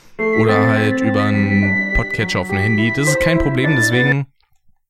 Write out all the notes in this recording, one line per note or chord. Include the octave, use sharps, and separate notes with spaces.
A3 C7
B6
C4 A6
A6
C4 B6
A6
C4 A6
B6
G3 B6
D4
G4
F#3
G4 B6
E4
C5
E4
D4 A6
B3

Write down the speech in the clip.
oder halt über einen Podcatcher auf dem Handy. Das ist kein Problem, deswegen